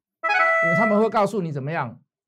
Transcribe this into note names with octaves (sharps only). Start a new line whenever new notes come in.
E5
G#5
F#5
E5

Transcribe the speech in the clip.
因为他们会告诉你怎么样，